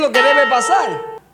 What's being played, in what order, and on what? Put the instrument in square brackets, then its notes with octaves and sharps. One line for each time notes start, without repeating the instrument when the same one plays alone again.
[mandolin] A4 A#4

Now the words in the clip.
lo que debe pasar.